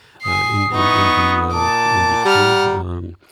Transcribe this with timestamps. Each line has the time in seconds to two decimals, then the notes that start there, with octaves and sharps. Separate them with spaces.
0.24 G#5 D#6 C7
0.72 E3 B3 D#4 C#6
1.53 A#2 A5 D6
2.25 G3 F#5 A#5 F6